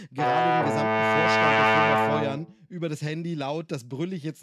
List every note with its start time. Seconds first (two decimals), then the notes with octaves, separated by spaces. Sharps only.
0.18 B2
0.61 A2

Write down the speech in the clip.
gerade den gesamten Vorstand der Firma feuern, über das Handy laut, das brülle ich jetzt